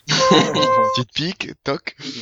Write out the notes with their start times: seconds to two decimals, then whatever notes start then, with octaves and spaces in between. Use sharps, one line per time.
0.19 C5
0.57 C5